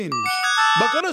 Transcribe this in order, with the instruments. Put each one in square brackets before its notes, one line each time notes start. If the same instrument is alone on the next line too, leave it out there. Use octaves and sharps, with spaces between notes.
[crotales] D6
[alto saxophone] F#5 [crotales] C#7
[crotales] D#6 F#6 G#6
[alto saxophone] A5 [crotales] E6 F#6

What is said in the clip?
inmiş. Bakara